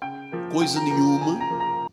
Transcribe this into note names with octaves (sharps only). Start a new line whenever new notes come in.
C#3 G5
F3 A#3
C#3 G5
A#5
F3 A#3 A#5
C#3 G#5
A#5
F3 A#3
A#5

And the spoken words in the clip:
coisa nenhuma,